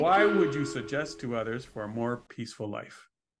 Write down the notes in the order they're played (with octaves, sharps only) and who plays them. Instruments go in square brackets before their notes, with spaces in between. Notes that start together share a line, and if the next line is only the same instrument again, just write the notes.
[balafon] E4 G#4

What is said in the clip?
Why would you suggest to others for a more peaceful life?